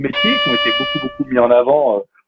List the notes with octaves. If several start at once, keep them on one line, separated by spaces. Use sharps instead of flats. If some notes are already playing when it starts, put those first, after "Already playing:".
D5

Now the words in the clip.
métiers qui ont été beaucoup beaucoup mis en avant